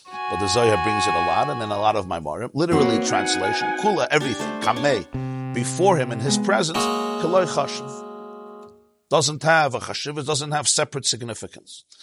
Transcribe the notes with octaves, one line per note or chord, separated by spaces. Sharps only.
F#4 G#5
A#3 C4 F#4 B4 C#5
D#4 F#5 G#5
D4 G4 G5 G#5
A3 C5
B3 D5 C#6
D4 C#5
C3
G#3 B3
F#3 G#3 A#3 F#4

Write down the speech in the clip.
But the Zohar brings it a lot, and then a lot of Maimarim. Literally translation, kula, everything, kameh, before him in his presence, kaloi chashiv. Doesn't have a chashiv, it doesn't have separate significance.